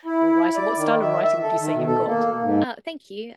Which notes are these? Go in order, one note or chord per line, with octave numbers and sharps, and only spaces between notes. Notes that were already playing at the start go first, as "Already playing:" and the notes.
E4
D5
D#3
E5
E5
A4
D#3
B2
A4
A#3
G#2